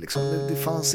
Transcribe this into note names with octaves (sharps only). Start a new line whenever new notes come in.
C#3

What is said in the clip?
Liksom. Det, det fanns